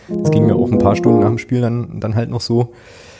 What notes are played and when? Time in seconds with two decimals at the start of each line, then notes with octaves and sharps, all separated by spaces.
0.08 F3 G#3
0.25 D#3
0.41 F#3 A#3 F4
0.56 B2
0.73 G#3 B3 F4
0.89 F3
1.05 A#3 D4 F4 G#4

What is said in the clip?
das ging mir auch ein paar Stunden nach dem Spiel dann, dann halt noch so.